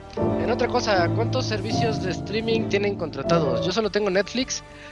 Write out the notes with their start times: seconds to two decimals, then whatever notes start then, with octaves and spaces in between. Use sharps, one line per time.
0.17 G1 G2 F3 A3 D5
0.94 A1 A2 F3
1.70 F1 F2 C#3 E3 F5
2.47 A1 G2 F3 A3
3.23 F2 E3 G3 E5
3.34 D5
3.44 C#5
3.54 D5